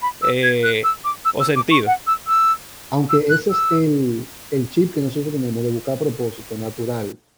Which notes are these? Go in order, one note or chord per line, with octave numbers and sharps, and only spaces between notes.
B5
E6
G#6
F#6
E6
D6
E6
E6
D6
C#6
F#5
E6
E6
E6
F#6
E6